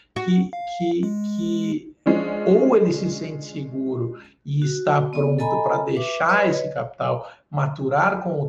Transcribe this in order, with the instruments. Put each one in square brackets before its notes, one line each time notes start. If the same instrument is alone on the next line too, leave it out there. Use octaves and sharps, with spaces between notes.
[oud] F#4
[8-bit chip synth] F5
G#3
[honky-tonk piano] F3 G#3 C#4 D4
[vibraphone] F#4
B3 D5
A4 D#5 G#5 A#5 B5
B4 E5 D6
B4 C#5 D#5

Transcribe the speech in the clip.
que, que, que ou ele se sente seguro e está pronto para deixar esse capital maturar com o